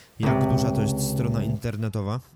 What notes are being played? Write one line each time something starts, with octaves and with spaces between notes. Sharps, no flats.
C#2 C3